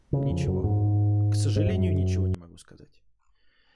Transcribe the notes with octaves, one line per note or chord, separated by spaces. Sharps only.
C#3
F2
F#2
G#2
G#2
F#2